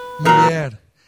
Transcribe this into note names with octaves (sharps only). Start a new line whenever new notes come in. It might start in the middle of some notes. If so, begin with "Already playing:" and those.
Already playing: B4
A#2 F#3 A#4